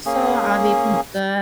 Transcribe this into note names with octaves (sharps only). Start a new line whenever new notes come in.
A#3 C#4 G#4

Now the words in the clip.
så er vi på en måte